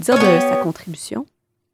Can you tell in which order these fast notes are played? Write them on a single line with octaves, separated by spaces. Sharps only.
C#4 C#5 B3 G4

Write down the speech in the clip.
dire de sa contribution?